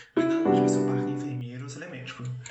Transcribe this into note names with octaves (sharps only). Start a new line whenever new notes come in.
E4
C3 G3 B3 D4 F#4